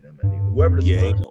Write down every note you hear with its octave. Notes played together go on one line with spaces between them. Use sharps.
G2
F2
G2